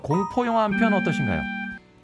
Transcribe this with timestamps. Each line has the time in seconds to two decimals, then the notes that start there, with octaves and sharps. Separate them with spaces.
0.11 A#5 B5 D#6
0.71 G3 A#3 G5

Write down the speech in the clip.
공포 영화 한편 어떠신가요?